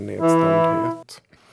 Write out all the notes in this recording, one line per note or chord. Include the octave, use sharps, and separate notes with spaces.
E3 E4